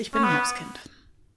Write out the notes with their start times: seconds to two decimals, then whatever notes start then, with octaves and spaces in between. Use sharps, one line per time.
0.14 C#4
0.23 B3